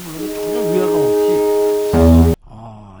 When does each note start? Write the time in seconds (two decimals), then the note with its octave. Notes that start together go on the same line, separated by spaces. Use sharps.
0.19 D#4 G#4
1.93 E2